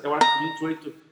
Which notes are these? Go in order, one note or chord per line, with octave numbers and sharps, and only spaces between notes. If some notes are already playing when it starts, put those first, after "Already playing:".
A#5